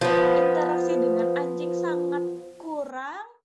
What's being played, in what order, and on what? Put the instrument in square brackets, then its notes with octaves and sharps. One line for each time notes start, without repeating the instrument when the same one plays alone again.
[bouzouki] F3 B3